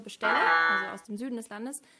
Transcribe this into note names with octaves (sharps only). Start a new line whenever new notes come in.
F2
E3
B2
F3
E3